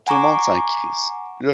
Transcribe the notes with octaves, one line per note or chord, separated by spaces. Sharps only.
F#5 G#5 A#5 C#6 D6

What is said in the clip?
Tout le monde s'en crise. Là,